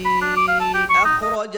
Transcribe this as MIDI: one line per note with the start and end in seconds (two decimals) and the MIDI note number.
0.05 0.20 83
0.21 0.33 62
0.37 0.46 86
0.48 0.59 77
0.60 0.74 81
0.74 0.84 67
0.90 1.03 85
1.05 1.16 63
1.22 1.34 75